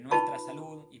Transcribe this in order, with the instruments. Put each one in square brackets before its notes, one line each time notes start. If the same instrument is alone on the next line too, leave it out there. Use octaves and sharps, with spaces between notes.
[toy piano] D#4 F4 B4 A5 B5 C#6